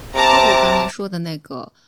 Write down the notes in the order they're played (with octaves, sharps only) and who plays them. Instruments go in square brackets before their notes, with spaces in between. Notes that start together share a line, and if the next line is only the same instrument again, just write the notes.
[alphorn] C3 [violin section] A5 A#5 D6